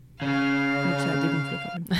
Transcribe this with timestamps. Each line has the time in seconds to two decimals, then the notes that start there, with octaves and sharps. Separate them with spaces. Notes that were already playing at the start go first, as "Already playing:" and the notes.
0.22 C#3 F5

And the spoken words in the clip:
donc ça a dégonflé quand même.